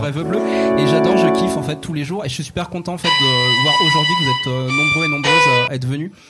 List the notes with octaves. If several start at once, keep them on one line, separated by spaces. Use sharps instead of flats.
A3 C#4 E4 F#4 D5 F#5
B5
D6
B4